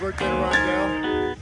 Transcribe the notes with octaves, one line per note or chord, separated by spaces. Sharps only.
D#3 A#3 B3 C5 G#5 C6
D#4 A#4 G#6 A6
B3 F#4 G#4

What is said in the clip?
birthday to Rondale.